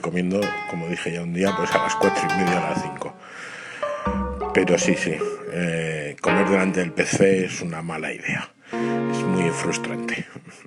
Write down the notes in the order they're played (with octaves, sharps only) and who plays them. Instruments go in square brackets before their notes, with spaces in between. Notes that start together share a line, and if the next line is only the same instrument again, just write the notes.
[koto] G#4
A3
A3
G4
G4
F#3
[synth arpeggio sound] D5 D#5 C6 D6
C2 B4 A#5 D6
G#4 F#5 A5 C#6
F#3
F3 F#3
G#4
[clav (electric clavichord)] D4 D#4 G#4 A#4 C5
[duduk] C#3 [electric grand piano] A#3 F4 [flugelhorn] A#4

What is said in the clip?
comiendo, como dije ya un día, pues a las 4 y media a las 5. Pero sí, sí, comer delante del PC es una mala idea. Es muy frustrante.